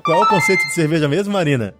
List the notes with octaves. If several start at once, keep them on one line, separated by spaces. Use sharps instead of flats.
D6
A#5
E6
A5
C7